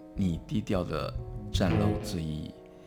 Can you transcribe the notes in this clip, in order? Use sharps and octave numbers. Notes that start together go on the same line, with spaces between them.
E3
D#3
D3
C#3
B2
A#2
G#2
G2
A2
G#2
B2
A#2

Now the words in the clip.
你低调的展露醉意，